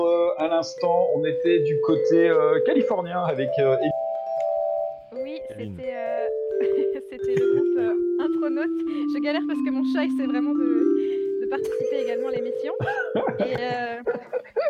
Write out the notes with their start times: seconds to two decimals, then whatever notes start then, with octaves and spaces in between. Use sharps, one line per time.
0.11 C5
0.78 B4
1.46 A4
1.88 C5
1.96 B4
2.04 A4
2.13 B4
2.80 C5
3.25 C5
3.36 D5
3.48 E5
3.81 G5
4.15 G5
4.27 E5
4.38 D5
4.49 D5
5.16 C5
5.84 C5
5.95 E5
6.06 D5
6.18 A4
6.51 G4
7.19 G4
7.30 G4
7.41 F4
7.52 F4
8.20 E4
8.87 D4
9.54 C4
10.22 D4
10.55 E4
10.67 F4
10.78 G4
11.57 A4
11.68 B4
11.80 C5
11.90 C5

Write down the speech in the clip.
euh, à l'instant, on était du côté euh, californien avec. euh. Oui, c'était euh, c'était le groupe euh, Intronaute. Je galère parce que mon chat essaie vraiment de, de participer également à l'émission. Et euh,